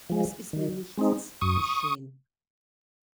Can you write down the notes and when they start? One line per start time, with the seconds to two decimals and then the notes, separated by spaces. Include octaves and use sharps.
0.10 F3 G#3
0.53 D#3
0.97 G#3 C4 D#4
1.41 F#2 C#6 D#6